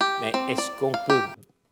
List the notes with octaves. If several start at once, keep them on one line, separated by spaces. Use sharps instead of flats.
G4
C4
D5
F5
G4